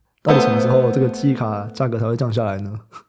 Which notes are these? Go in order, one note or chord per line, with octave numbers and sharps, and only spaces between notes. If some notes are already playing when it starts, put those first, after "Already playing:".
A3 B3 C5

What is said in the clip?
到底什么时候这个记忆卡价格才会降下来呢？